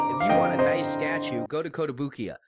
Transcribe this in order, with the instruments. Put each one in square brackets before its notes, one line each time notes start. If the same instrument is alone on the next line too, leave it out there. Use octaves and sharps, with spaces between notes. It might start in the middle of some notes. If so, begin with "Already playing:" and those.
Already playing: [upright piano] D3 C4 A#5 D6
F5
D3 F3 C4 D#5 G5
C5 D#5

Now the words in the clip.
if you want a nice statue, go to Kotobukiya.